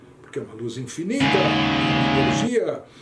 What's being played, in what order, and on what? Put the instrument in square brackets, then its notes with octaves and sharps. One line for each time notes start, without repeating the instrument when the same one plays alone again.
[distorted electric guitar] D#2 [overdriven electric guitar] G#2 C#3